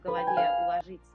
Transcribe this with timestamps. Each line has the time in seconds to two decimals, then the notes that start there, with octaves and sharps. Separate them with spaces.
0.08 B4
0.17 G5
0.27 G#5
0.37 F5